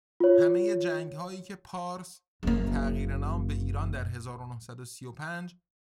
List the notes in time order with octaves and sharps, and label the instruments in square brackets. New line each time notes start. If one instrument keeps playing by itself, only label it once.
[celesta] F4 C#5
[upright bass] F#1 A#3